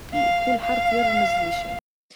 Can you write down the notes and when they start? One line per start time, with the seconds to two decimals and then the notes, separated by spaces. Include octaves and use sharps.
0.13 F5
0.64 F5